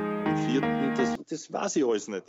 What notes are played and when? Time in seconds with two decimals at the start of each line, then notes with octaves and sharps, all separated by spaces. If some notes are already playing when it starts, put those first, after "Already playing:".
Already playing: F3 G#3 D#4
0.26 D#3
0.63 A#3
0.99 A#3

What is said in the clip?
im vierten, das, das weiß ich alles nicht.